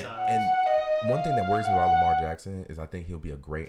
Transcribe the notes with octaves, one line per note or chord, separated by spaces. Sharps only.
F#5
D#5
F5
F#5